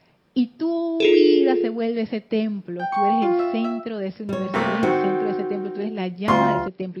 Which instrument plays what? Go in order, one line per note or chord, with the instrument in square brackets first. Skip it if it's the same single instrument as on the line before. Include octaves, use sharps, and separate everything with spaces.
[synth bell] F4 G#4 A4
[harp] G5
C#6
F4
E5
E5
[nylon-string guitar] G3 C#5
[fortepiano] C3 A3 A#3
[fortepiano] D#3 C4 [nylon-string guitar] F#4
[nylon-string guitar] D2 G3 [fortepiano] F4 C6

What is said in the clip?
Y tu vida se vuelve ese templo. Tú eres el centro de ese universo, tú eres el centro de ese templo, tú eres la llama de ese templo.